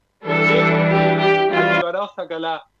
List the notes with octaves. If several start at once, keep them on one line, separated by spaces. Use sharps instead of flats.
E3 G3 D4 A4
G4
G4
E3 G3 C#4 F4